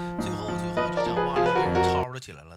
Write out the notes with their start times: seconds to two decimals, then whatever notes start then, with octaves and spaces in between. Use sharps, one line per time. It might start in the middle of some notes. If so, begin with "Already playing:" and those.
Already playing: F3
0.18 G#2
0.48 F3
0.77 F3 B4 D#5
0.97 A#4 D5
1.06 F3
1.16 G#4 B4
1.36 F3 F4 G#4
1.46 B4
1.55 F#4 A#4
1.65 F2
1.75 F#4 A#4